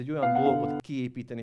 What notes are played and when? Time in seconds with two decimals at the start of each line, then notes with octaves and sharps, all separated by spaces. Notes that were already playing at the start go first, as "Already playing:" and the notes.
0.23 B3 F5
0.35 F#5
0.46 D3 F5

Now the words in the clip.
egy olyan dolgot kiépíteni,